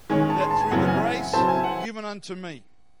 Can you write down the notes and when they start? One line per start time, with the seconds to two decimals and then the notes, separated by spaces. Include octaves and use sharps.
0.10 D#3 G#3 C#4 G#5
0.20 G#5
0.30 A5
0.41 C6
0.51 A5
0.61 G#5
0.71 F#2 C#3 E3 C4 E4 F#5
0.87 G#5
1.33 C#3 F#3 C4 E4 C5 A5
1.48 G#5
1.64 F#5